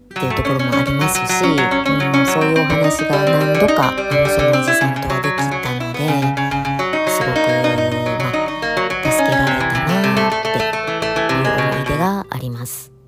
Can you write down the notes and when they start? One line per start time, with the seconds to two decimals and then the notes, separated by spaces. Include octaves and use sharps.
0.16 F#3
0.30 A3
0.45 C#4
0.59 C#4
0.72 C#4
0.87 C#4
1.01 F#3
1.15 F#3
1.29 F#3
1.43 C#4
1.58 F#3
1.71 C#4
1.86 C#4
2.00 F#3
2.14 C#4
2.28 F#3
2.41 C4
2.56 C4
2.70 D3
2.84 D#4
2.99 D#4
3.13 G3
3.27 C4
3.41 G3
3.55 D3
3.68 D#4
3.82 C4
3.98 G3
4.11 D3
4.25 G3
4.39 D3
4.53 C4
4.67 E4
4.81 C#3
4.96 C#3
5.10 F#3
5.24 F#3
5.38 C#3
5.51 F#3
5.65 B3
5.80 E4
5.94 B3
6.08 C#3
6.22 C#3
6.37 C#3
6.51 C#3
6.65 C#3
6.79 F#3
6.93 D#4
7.07 F#3
7.21 A#3
7.36 D#4
7.49 A#3
7.64 D#4
7.78 D#4
7.91 D#4
8.06 F#3
8.20 F#3
8.33 D#4
8.48 D#4
8.62 A#3
8.77 F#3
8.90 F#3
9.05 D#4
9.19 C#4
9.32 C#4
9.47 C3
9.60 E3
9.75 C3
9.89 A3
10.04 C3
10.17 A3
10.32 A3
10.45 A3
10.60 A3
10.73 A3
10.87 E3
11.02 A3
11.16 E3
11.29 C3
11.45 G#3
11.58 B2
11.72 B2
11.86 B2